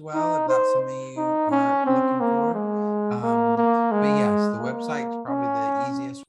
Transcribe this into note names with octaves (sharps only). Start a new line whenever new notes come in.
D#4
C5
D#4
C#4
C4
A#3
G#3
A#3
A#3
G#3
A#3
C#4